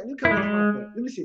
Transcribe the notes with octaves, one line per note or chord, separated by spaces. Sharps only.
E4
G#3
G3
G#3